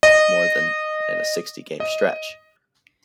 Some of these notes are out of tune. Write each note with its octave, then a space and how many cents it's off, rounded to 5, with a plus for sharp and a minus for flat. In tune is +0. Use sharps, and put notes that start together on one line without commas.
D#5 -15
D#5 +10